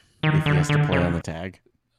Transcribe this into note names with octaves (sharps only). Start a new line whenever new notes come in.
D#3
D3
D3
C#3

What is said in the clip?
if he has to play on the tag.